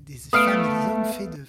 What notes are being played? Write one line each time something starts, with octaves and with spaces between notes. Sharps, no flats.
A3 B3 F5 D#6 F6 D7